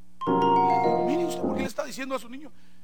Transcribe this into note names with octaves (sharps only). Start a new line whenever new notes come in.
C6
C3 F#3 C#4 F4 A#4 A#5
A#4 A#5
F#5
F5
F3 A#3 F4 A#4 D#5
F#2 F3 G#3 C4